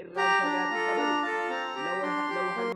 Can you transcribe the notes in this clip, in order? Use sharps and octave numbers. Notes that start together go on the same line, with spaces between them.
G4 A#5
D4 A#5
F4 A4
D4 A#5
F4 A4 A5
C4 A#5
G4
D4 C6
G4
A#3